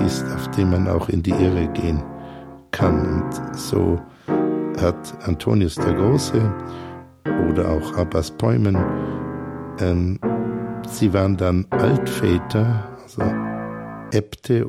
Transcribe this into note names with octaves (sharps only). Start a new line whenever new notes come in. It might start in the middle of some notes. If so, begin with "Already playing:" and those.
Already playing: C2 C3 E3 G3
D2 C#3 F3 A3
C#2 C3 D#3 F#3 A#3
D#3 F#3 A#3 D#4 G4
F2 C3 D#3
D#3 G3 A#3
E2 C3 D#3 G#3
B1 A2 F#3 A#3
C2 B2 G3 A#3
A1 A2 E3